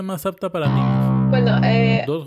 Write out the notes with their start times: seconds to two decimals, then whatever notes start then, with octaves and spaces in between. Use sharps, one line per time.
0.65 C2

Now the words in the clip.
es más apta para niños. Bueno, eh, dos